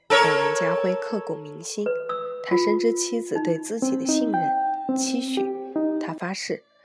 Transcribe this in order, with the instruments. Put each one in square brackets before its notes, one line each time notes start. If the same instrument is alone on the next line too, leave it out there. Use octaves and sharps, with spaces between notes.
[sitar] A4 A#4 C#5
[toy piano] B4
E6
F4
D#4
[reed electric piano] C4
D#4
G5
C4
G4
D#4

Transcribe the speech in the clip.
让梁家辉刻骨铭心。他深知妻子对自己的信任、期许，他发誓，